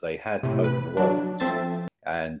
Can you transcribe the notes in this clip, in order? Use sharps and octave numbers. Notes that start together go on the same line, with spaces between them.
D#7
A2 C3
B4
F#3 D4
F3 C4 A4 C5 E5 A6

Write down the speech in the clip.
they had open roles and